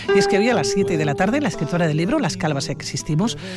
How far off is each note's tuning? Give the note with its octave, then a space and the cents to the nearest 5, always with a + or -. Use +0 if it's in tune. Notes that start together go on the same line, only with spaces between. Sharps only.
G4 +30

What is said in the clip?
Y es que hoy a las 7 de la tarde la escritora del libro Las Calvas Existimos,